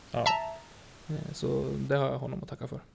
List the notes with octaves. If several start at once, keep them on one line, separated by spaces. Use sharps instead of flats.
E5 A5 A#5